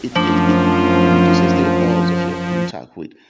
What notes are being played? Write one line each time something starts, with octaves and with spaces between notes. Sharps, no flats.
F#2 F3 A3 D4 F4